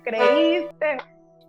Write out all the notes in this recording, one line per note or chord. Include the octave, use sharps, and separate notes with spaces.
B3 D5